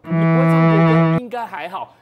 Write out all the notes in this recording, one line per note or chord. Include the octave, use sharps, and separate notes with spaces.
E3